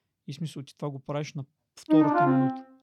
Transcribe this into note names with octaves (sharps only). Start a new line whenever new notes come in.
D#4
D4
F4
C4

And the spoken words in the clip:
И смисъл ти това го правиш на втората минута.